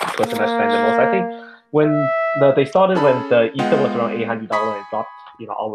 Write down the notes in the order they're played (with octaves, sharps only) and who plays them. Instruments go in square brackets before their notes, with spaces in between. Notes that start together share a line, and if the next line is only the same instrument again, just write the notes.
[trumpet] A#3
E5
[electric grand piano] C#4 G#4 A4 A5 B5
G#3 B3 F4 D#5 F#5 G5
G#5 B5 C#6 D#6 B6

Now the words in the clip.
the person I spent the most. I think when the, they started when the Ether was around $800 and dropped, you know, all the